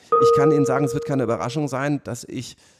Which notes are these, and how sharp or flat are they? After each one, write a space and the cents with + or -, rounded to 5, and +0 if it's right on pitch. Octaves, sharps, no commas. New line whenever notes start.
A#4 +0 D#6 +0